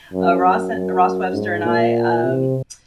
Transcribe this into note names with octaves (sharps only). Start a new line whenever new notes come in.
F#2
F#2
F#2
G#2
A#2
C3